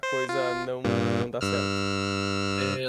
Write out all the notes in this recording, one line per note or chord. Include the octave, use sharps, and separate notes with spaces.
C5
F4
G2 A#2
G2 E6 F6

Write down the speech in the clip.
coisa não, não dá certo. É,